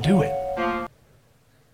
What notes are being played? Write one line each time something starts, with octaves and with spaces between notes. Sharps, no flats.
C#5 F5 F#5
F3 A3 A#3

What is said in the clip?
do it.